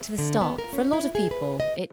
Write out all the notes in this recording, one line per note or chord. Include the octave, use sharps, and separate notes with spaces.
D3
B3
A#4
C#4
E4
G#4
B4
D#5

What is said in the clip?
to the start. For a lot of people, it